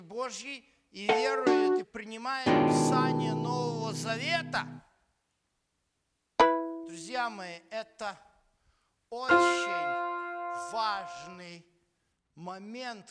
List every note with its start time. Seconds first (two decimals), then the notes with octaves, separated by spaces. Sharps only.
1.09 A4 F5 F#5
1.47 D4 F#4
2.46 B2 D#3 G#3 C#4 D4 F4
6.40 E4 B4
9.29 F4 C5 F6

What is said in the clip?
Божьи и веруют и принимают Писание Нового Завета– Друзья мои, это очень важный момент,